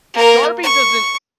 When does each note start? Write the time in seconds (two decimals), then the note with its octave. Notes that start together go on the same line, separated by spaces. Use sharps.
0.14 A#3 A#4
0.63 C#6